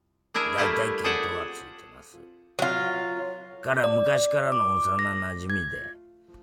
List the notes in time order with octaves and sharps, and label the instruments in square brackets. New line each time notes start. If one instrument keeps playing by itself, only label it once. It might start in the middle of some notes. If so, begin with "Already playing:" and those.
[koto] D4 E4 G#4 A#4 E5
G3 A3 A#3 E4 F4 G4
G#4 A4 C5 D5 E5 F#5
[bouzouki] F#3 F4
[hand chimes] D5
D6
A#6
G#6